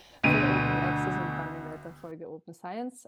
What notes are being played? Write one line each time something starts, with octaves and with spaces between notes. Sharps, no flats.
D2 B2 D#7